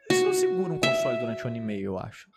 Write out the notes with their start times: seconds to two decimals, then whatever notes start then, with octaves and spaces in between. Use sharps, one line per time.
0.10 F#4
0.83 E5